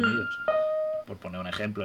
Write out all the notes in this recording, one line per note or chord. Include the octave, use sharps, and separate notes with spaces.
F6
D#5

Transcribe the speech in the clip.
Unidos. Por poner un ejemplo.